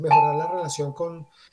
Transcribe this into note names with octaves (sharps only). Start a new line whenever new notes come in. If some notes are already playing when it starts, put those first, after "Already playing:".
G#5 A5